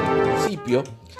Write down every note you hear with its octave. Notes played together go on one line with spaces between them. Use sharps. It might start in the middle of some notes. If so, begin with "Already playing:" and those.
Already playing: E2 C3 D#3 G4 A4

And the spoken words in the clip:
el principio,